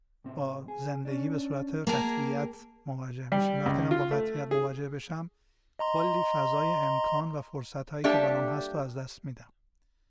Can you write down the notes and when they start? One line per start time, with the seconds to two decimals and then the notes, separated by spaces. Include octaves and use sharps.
0.24 A2 C3 C4
0.68 G#4
1.05 C#4 D4
1.87 A#3 G#4 A#4 G5 A5
3.32 G3
3.66 C#2
3.91 F4
4.11 A3
4.51 G#4
5.79 D#5 A#5 C6
8.04 G3 A#3 D4 G4 A4 E5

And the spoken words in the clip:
با زندگی به صورت قطعیت مواجه میشیم. وقتی من با قطعیت مواجه بشم کلی فضای امکان و فرصت هایی که برام هست و از دست میدم.